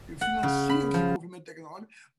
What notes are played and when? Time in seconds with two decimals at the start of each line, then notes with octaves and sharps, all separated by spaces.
0.21 F#5
0.43 C#3
0.69 B5
0.94 F3